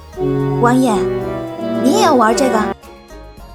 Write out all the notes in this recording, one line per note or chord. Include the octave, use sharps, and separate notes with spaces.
C#3 F#3 F#4
F#4
B2 G3 F#4
E4
A#2 G3 E4
F#4
A#2 G3 F#4